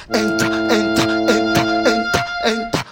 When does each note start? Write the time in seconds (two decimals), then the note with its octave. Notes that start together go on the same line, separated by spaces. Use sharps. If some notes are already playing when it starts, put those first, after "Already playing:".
0.11 A2 F5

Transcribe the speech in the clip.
enter, enter, enter, enter, enter,